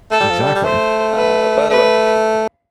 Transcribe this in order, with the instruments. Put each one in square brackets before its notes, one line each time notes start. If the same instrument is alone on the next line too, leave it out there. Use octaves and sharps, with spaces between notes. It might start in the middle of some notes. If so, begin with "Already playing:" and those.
[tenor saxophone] A3 [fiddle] A4
[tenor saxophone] G3
F3
G3
G3
[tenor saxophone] A3 [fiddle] C5
[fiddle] B4
[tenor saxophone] A3 [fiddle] B4